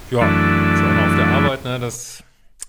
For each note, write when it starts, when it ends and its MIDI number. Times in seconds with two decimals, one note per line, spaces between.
0.21 1.48 42
0.21 1.48 52
0.21 1.48 57
0.21 1.48 62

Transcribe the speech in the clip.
Ja, ist auch noch auf der Arbeit, ne? Das